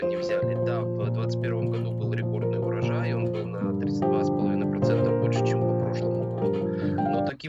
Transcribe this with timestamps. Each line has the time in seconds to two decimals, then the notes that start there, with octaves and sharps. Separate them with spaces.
0.02 F3 C5
0.22 F3
0.29 C5
0.42 A#2
0.55 C5
0.62 F3
0.82 F3
1.02 A#2
1.22 F3
1.42 F3
1.62 A#2
1.82 F3
2.02 A#2
2.22 F3
2.41 F3 A#4
2.62 F3
2.82 A#2
3.02 F3
3.22 F3
3.42 F3
3.61 G2
3.83 D3
4.02 F3 G4
4.22 D3
4.42 G2
4.62 D3
4.82 A#2 C5
4.90 A#4
4.98 C5
5.02 A#2
5.08 A#4
5.22 A#2
5.36 G4
5.41 F3
5.61 F3
5.82 A#2
6.02 F3
6.22 F3
6.38 G4
6.42 G2 A#4
6.61 F3
6.82 D3
6.98 G5
7.02 G2 F5
7.13 D5